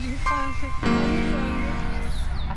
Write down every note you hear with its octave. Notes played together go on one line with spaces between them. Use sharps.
C6 D6 G6 C7
G#2 D#3 F#3 A#3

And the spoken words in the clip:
de infância se realizando. A